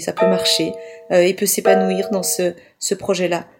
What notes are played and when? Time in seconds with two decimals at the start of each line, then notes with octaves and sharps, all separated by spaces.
0.17 A#4 E5 A5 D#6
1.65 A4 A#4 C#5 E5 F#5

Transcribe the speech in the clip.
Ça peut marcher, euh, il peut s'épanouir dans ce, ce projet-là.